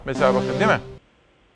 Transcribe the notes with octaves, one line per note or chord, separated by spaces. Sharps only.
C3 G3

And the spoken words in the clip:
Mesela bakın değil mi?